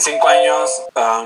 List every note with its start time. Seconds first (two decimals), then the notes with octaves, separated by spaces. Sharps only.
0.12 E5
0.20 F5
0.28 C5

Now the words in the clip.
cinco años ah,